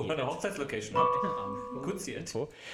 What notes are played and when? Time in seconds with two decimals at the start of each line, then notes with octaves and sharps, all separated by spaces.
0.94 B4 B5 C#6 D6